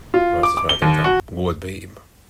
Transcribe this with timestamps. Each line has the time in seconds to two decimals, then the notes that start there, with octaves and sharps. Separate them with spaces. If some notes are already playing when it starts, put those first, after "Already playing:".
0.14 F4
0.43 D6
0.57 D6
0.69 G7
0.82 D#2
1.04 F#4